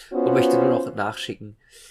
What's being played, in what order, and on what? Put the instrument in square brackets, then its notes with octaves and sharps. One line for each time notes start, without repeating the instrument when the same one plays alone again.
[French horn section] B3 C#4 F4 F#4 C5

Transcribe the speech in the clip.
Und möchte nur noch nachschicken,